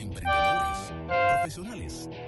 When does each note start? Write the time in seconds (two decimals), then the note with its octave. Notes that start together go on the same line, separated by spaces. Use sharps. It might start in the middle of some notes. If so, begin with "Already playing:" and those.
0.25 D5 G5
1.08 C5 F5